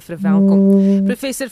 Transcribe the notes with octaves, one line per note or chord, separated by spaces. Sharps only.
G3